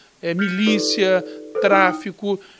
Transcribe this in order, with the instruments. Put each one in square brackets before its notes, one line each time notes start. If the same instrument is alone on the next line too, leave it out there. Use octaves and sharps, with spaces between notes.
[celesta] F6 G6 A6 B6 C#7
D#4 F4 G4 A4 B4 D5
A4 B4 C5
D#4 E4 G5 D#6 F6 C#7